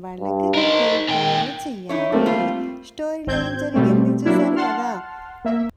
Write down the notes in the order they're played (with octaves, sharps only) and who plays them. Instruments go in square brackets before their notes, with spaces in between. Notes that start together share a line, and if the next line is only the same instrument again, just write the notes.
[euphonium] G2
[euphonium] D#4 [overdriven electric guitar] A#4 C5
[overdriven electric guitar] A#2 G5 [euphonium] D#3
[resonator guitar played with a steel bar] D#4 E4 C#5
[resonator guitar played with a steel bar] G3 [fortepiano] A3 A#3 C4
[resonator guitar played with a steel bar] G3 F4
[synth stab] G#1 C4 G6 G#6
B2 G3 A3 C4
F#3 A#3 D4 E4
F#5 A5 C6 F6
A#3 E5